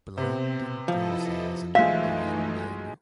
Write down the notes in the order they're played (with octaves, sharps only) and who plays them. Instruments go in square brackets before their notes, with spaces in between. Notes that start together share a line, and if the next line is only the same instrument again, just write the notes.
[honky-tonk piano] C3 B3 [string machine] C4
[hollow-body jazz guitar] F3 [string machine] E4 A4 D#5
[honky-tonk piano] B1 F3 G#3 [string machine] E3 A3 D#4 [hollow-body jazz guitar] E5 [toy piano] F5